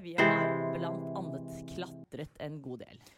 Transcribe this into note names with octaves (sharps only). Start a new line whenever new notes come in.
C3 E3 G#3 C5